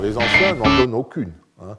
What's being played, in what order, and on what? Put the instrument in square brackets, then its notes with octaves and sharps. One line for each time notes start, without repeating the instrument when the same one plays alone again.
[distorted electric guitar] G#2 D4
[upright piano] C7
[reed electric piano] D2 C#4 D6 [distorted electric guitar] E4 A4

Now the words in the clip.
Les anciens n'en donnent aucune.